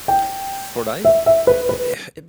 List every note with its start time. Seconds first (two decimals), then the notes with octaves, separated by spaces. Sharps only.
0.08 G5
1.05 E5
1.26 E5
1.47 B4
1.69 B4